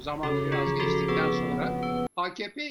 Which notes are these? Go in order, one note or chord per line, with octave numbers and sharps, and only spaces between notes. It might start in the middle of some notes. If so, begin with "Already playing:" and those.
C#3 F#4 A4
F4 G#4
F3
F#4 A4
B3 G#4 B4
B3
B4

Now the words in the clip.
zaman biraz geçtikten sonra AKP